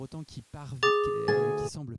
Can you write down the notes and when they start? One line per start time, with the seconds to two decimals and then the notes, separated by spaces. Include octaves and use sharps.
0.83 G#4 D6 A6
1.28 D2 G#4 G#5 A6